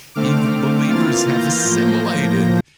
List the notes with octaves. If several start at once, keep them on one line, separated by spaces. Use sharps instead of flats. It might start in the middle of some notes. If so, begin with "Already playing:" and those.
D3 A3 C4 D6 F6
E3 A#3 F4 F6 A6
G6 A#6
A2 F3 A#3 G6 A#6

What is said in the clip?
even believers have assimilated